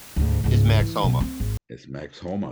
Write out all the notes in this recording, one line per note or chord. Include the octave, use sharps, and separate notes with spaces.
D2 G#2
C#2 G#2
E3
B1 B2
C4
G#1